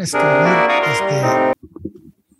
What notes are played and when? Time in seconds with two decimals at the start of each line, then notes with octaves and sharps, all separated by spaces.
0.13 C3 D4 G#4 A#4
0.45 A#3 E4 F#4 A#4 D5
0.69 D5 F5 A#5 C#6 D#6
0.82 A#4 A#5 C6
1.00 G3
1.22 A2 C3 C4 D#4